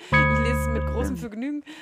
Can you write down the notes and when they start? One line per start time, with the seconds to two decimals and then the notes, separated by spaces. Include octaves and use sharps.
0.12 D2 C5 B5 D#6 G#6 C#7